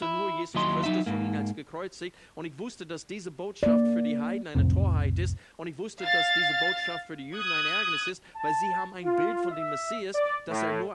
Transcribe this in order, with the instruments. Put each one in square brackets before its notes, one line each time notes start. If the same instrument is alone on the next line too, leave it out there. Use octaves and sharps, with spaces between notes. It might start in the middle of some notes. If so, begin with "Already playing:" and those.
[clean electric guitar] E4
D#2 F#3 E4 D#5 C6
F#3 D#4 E5
G#2 A#3
[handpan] A#3 D5
[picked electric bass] B1 F2 A2 C3
[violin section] F5 A6
D#6 F#6 G#6
[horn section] A5
F4
E5
D5
A2